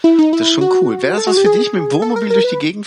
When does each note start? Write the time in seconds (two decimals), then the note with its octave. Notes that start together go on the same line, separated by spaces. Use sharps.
0.04 E4
0.19 D#4
0.33 E4
0.61 F#4
1.17 A4
1.27 F#4
1.37 G4
1.46 G#4
2.02 A4
2.16 A#4
2.30 A#4
2.44 B4